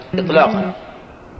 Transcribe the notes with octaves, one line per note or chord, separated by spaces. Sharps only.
F#3
E3
F#3
A3
G3
F#3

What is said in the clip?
إطلاقا